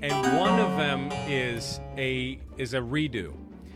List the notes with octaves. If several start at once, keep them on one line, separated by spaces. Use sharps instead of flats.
E4 G4
B3 C4 D#4 F#5
D3 F#3 A#5
C#3